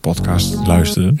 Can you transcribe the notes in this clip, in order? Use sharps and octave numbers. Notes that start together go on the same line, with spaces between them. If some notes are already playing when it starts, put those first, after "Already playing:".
F#1
G#3